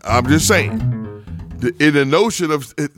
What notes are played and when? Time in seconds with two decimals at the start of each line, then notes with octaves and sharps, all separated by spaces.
0.09 F#2
0.25 F#2
0.40 F#2
0.56 G#2
0.68 A2
0.80 B2
0.91 A2
1.04 G#2
1.27 E2
1.39 E2
1.51 E2